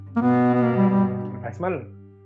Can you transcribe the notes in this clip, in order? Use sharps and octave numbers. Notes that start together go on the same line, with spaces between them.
A#3
B2 B3
B3
A#3
G3
G3